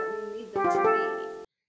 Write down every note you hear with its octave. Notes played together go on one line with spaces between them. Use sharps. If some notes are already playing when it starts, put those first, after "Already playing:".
Already playing: A4
G4
F4
G4
A4